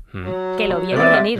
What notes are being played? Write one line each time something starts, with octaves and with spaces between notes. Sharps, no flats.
F#3
D#2 G3 G#3 C4 D5 E5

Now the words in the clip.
Mm. Que lo Es vieron verdad, venir.